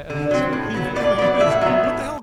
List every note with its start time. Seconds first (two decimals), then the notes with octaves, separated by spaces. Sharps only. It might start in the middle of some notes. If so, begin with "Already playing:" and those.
0.10 D3
0.31 F#3 C4
0.53 A2
0.74 F#3 B3
0.96 A2 D5
1.18 F#3 B3 D5
1.40 A2 E5
1.51 F#5
1.61 F#3 B3 E5
1.84 A2